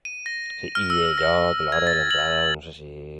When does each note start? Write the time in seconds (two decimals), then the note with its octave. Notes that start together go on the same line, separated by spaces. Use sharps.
0.05 D#7
0.26 A#6
0.75 F6
0.90 E6
1.18 A#6
1.72 G#6
1.87 A6
2.11 F#7